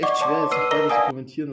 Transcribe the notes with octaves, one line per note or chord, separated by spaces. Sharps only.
D5 D#5 F#5 C#6 D6
C#5 D5 A5 C6 D6
B4 E6 C7 D#7
A#4 D#5 A#5 E6 A#6 G7
D5 F5 F#5 G#5 A5 D#6